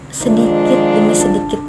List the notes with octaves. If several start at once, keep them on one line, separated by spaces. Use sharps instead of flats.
D#3 F3 G#3 D4 D#4 F4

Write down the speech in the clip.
sedikit demi sedikit